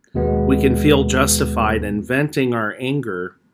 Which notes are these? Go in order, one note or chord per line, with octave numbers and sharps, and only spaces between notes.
D#2 B2 G#3 B3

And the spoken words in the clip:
we can feel justified in venting our anger